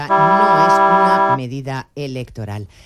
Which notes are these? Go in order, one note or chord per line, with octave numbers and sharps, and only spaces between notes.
G3 E4